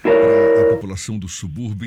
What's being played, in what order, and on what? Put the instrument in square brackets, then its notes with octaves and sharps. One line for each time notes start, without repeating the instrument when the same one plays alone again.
[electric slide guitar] E4 F4 A#4 C#5 D5